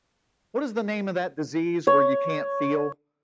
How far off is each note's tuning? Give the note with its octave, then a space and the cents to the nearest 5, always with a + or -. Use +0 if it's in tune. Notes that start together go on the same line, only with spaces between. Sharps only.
C#5 +5